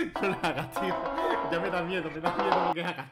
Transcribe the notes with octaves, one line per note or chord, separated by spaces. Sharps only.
E4 G4
C#4 F4
C4 E4
C#4
E4
A#3 C#4
E3
F3
E3
C#3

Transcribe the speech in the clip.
no lo hagas, tío. Ya me da miedo, me da miedo lo que hagas.